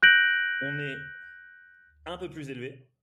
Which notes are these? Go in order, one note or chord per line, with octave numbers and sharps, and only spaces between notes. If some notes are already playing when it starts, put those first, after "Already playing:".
F#6 G6 A#6 D7 F#7